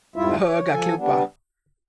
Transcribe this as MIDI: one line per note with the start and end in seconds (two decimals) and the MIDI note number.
0.16 0.35 41
0.16 0.35 44
0.16 0.35 55
0.16 0.35 64
0.16 0.35 65
0.16 0.35 76
0.43 0.68 73
0.71 0.95 53
0.71 0.95 69
0.71 0.95 80
0.97 1.23 55
0.97 1.23 59
0.97 1.23 62